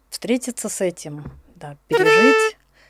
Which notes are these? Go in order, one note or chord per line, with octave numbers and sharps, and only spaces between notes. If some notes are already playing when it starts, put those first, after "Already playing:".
A#4
F#4
A4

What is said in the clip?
Встретиться с этим, да, пережить